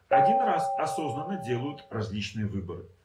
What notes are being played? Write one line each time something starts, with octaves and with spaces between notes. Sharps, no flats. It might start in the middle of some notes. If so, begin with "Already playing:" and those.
C#5 G5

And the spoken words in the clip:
Один раз осознанно делают различные выборы.